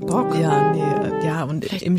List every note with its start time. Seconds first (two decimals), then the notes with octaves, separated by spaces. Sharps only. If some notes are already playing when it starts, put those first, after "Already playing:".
Already playing: C3 D#3 G3
0.18 G4
0.48 G#4
0.79 G#4
1.10 A4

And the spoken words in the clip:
Bock. Ja, nee, äh, ja, und Vielleicht. im